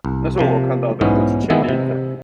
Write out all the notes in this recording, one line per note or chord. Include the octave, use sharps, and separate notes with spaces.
C2
C3 F3 A#3
B1 G#2 E3 G#3 B3 C#4
D#3 E3 G#3 B3 E4
C3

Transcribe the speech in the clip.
那时候我看到的波提切利的